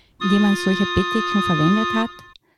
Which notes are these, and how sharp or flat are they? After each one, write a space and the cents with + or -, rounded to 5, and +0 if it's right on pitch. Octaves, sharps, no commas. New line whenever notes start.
F4 +20 D#6 +0